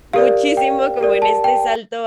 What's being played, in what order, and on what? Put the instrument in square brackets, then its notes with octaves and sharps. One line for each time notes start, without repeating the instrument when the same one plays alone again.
[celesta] G4 A#4 D5 F5
G5
G4 A#4 D5
A5
G5